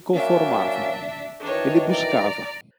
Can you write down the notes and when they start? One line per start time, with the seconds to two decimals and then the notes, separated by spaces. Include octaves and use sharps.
0.13 F#3 A#3 C#4 D4 E5
1.40 F#2 D#3 E3 D4 D#4 C#5
1.89 D5 A#5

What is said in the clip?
conformava, ele buscava